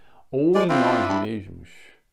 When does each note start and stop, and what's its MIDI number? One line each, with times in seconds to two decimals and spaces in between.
0.55 0.68 53
0.55 0.64 56
0.55 0.64 74
0.69 1.03 60
0.69 1.23 62
0.69 1.23 64
0.69 1.05 65
1.09 1.19 43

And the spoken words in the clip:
ou em nós mesmos,